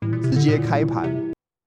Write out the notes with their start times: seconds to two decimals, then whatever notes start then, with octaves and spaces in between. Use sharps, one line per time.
0.02 A2 E3 G3
0.13 A#2
0.24 C3
0.36 D3
0.49 A2
0.53 A#2
0.69 E3 G3
1.04 C3